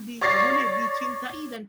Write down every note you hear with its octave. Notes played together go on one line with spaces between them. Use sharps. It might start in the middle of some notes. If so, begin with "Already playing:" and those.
C#5 D5 C#6 A6 A#6 C7